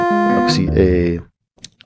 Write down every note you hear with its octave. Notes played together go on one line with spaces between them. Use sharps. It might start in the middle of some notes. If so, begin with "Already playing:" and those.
Already playing: F4
G#3
B3
D#3
D#2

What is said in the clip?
eh,